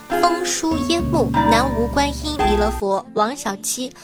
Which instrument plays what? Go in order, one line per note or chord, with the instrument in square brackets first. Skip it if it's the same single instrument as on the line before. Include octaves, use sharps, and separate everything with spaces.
[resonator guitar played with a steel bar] C4 F4 G#4
[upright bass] E2 B3 [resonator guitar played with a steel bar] C#5
[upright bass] C#2 A#2
[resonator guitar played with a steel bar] G3 D#4 D5
[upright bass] B1 F4 [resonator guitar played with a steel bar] G#4 G5 A5